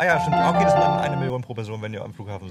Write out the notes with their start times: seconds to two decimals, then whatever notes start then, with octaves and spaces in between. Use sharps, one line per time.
0.11 F2 F5 A5
0.32 F3 F5 A5
0.54 F2 D5 G5
0.76 F3 F5 A5
0.97 F3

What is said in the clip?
Ah ja, stimmt, okay, das sind dann eine Million pro Person, wenn ihr am Flughafen